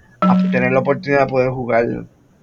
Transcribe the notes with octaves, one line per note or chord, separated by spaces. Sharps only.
F#3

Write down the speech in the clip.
a tener la oportunidad de poder jugar